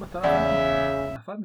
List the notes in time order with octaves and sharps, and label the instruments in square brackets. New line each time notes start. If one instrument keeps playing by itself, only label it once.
[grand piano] E2 [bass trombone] C#3 [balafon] D5 F#5 [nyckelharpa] E5